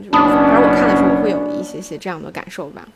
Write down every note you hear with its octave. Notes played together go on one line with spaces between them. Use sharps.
F#1 B2 C#4 D4 A5 B5 D#6